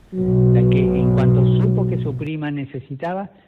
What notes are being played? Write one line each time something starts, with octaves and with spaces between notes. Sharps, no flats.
B1 G#2 B2 F#3